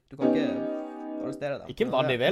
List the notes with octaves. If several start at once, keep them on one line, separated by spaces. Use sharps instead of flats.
B3 C#4 D#4 G4